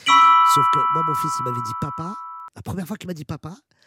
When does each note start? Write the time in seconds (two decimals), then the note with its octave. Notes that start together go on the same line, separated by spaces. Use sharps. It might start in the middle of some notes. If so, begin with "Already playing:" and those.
0.06 B5 C#6 E6 B6 D7 F#7